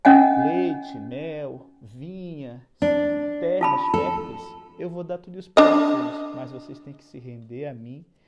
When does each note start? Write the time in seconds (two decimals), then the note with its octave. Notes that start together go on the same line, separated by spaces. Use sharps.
0.05 C#4 D#5 F#5 G#5
2.82 D4
3.61 F4 A5 B5
3.94 A4
5.57 D4 D#5